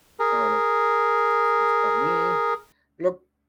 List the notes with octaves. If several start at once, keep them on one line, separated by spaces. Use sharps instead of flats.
G#4 A#4